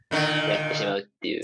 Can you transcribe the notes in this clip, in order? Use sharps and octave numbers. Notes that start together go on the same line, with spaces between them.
A#2 D3 D#3